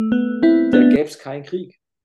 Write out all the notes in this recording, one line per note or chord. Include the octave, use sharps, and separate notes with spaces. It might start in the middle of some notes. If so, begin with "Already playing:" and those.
Already playing: A3
B3
C4 E4
B3 D4